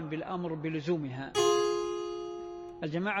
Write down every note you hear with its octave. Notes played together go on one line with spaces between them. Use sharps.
F4 G#4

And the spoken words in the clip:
بالأمر بلزومها. الجماعة